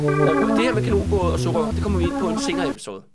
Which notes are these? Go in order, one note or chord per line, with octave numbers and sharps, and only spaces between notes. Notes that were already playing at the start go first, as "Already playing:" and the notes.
Already playing: D3
G4
C#4
A3
E4
B2
E2
E2
E2
B2
A3
E2
E2
C#4
A3
C#4
C#4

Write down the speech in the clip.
Og øh, det her med kanonbåde og sørøver, det kommer vi ind på i en senere episode.